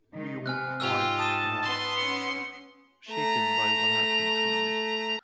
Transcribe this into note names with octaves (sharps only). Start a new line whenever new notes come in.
D#3 G#3 D#4
C3 B3 C4 G#5 F6 F#6
G#2 D#4 F4 G4 E6 F7
A5 D#6 D#7
B3 C6
C#4 C#7
A3 A#5